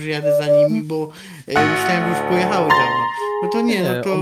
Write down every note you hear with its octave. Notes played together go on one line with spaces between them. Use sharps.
D5
D5
A3
A1 F#4 F#5
D2
A#5 C6 A6
G#4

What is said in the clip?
że jadę za nimi, bo e, myślałem, że już pojechały dawno. No to nie, no to.